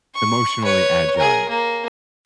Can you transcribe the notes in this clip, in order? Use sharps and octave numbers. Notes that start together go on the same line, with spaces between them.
C#6
B4 C#5
G#4 A#4
A#3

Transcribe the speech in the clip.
emotionally agile?